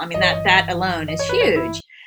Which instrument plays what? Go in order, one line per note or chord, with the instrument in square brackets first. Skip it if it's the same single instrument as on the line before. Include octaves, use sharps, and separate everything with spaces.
[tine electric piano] G1 G2 E3 [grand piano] D#5
[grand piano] C#5
D#5
D#5
C#5
B4
C#5
E4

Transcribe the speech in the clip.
I mean that that alone is huge